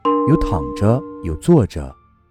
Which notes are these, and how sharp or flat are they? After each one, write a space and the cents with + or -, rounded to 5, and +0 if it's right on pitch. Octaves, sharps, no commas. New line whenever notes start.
D4 +0 A#4 +25 C6 +0